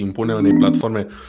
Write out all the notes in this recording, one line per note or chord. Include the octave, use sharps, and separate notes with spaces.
E3 E4
D4
E3 B3
C4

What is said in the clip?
impune unei platforme